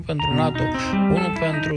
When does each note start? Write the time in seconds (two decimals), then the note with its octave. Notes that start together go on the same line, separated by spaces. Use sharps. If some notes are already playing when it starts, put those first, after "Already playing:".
0.20 A#5
0.31 B2
0.55 D#4
0.74 C4
0.93 G3
1.17 A4
1.36 E4
1.53 D#4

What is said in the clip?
pentru NATO, unul pentru